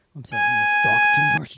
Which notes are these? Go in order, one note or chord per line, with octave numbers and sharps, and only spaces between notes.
G#5